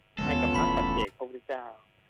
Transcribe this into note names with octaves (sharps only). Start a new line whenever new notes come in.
D#2 D3 G#3 B3 C#4 F4 A4
E1 A1 B5 B6